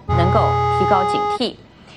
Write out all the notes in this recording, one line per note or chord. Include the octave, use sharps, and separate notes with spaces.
F2 B2 G#4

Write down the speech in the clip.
能够提高警惕。